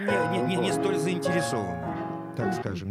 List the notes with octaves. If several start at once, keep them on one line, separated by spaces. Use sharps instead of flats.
A#2 B4
E2 C#3 E3
A#2 C#5
F#2 E3
A#2 F#4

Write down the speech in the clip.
не, не, не, не Вот. столь заинтересованный, так скажем,